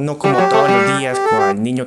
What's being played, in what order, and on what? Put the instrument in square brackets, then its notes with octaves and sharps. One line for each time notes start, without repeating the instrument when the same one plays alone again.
[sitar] G3 [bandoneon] G4
[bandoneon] F#4
[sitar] F#3 [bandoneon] G4
[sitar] A3
G3
[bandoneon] G4
A4
G4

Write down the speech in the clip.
no como todos los días, cual niño